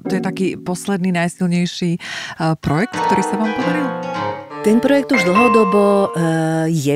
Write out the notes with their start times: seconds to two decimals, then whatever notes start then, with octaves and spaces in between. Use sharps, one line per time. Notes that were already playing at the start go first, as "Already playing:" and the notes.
0.05 E3 A#3 C#4 F#4
2.63 F#4
2.93 G3 A#3 B3 D#4 F#4 A4
3.44 B4 G5 G#5
3.60 B2 F3 F#4
4.03 C#4
4.14 G#2 C#3
4.50 D3
5.14 C5 C7
5.35 A#3 C6 E7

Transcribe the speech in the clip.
to je taký posledný, najsilnejší uh, projekt, ktorý sa vám podaril? Ten projekt už dlhodobo uh, je